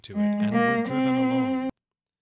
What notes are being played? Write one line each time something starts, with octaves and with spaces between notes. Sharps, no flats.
G#3
A#3
C4